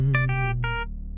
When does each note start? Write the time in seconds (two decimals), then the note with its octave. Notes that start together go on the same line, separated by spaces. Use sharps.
0.15 D5
0.29 G4
0.64 A#4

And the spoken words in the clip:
嗯。